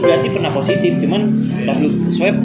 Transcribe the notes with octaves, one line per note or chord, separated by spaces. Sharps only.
G4 C5
D5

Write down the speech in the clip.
berarti pernah positif, cuman pas lu swab